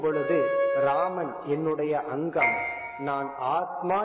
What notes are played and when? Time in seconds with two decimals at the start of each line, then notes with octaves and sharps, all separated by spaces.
0.12 C#5
2.38 F5 A#5 C7 C#7